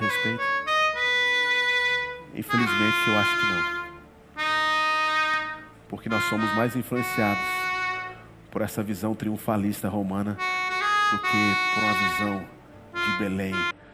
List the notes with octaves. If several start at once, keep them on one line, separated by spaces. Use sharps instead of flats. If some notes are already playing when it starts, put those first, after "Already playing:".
C#5
B4
C#5
D#5
B4
G#4
F#4
F4
D#4
F4
D#4
F#4
F#4
F#4
G#4
F#4
F4
F4